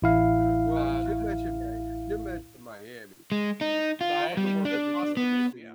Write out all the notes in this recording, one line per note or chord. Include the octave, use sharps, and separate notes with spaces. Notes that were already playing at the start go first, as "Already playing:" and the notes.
A1 E4 F5
G#3
D#4
F4
G3
D4
B3